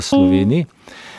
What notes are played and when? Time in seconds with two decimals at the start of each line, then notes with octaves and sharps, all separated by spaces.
0.12 C#4